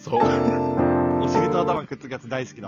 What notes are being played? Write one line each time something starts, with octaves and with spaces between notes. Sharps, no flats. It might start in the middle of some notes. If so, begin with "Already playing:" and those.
G#5
F2 C3 F3 A#3 D4 A4 A5
F2 C3 F3 A#3 D4
D3 F3 A#3 A4 A5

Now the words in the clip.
そう。お尻と頭くっつくやつ大好きだ。